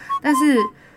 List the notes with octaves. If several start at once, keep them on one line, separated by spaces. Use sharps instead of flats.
C#6
A#5
C6
C6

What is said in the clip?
但是，